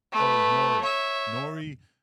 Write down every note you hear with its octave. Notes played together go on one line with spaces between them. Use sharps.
A3 B4
C#5 E5